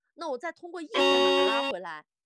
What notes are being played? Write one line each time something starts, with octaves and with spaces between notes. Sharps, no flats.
C#4 F#4 A#5